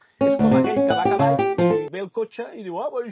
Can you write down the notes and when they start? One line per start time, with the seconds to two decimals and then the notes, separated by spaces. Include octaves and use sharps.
0.21 C#4
0.39 D2
0.51 C3
0.64 F#4
0.76 C#4
0.90 F#5
1.05 G4
1.19 C#3
1.39 G4
1.58 F3
1.70 A4